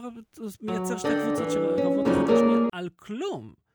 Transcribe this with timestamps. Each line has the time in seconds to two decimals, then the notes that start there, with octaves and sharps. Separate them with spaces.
0.68 F#3
1.04 D3 D4 D#5 G5
1.38 E3
1.78 C#4
2.05 F2 C#3 F#3 C#4 D#4 D5
2.28 A3 A#3 G#4 A#4 C#5 D5